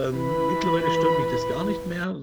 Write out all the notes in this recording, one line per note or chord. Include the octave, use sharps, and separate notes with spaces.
E3 B4 B5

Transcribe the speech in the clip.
Ähm, mittlerweile stört mich das gar nicht mehr.